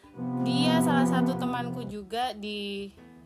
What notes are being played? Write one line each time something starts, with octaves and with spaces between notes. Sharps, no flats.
C3 F3 B3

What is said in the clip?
dia salah satu temanku juga di